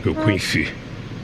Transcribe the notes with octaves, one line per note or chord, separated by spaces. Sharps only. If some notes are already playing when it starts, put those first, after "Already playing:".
D#4